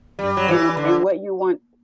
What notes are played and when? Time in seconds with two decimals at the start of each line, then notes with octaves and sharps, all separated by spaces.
0.19 G3
0.37 F#3
0.48 E3
0.77 D3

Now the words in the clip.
mm-hmm. and and what you want